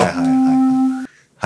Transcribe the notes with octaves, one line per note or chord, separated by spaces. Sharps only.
C4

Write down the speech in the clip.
はいはいはいはい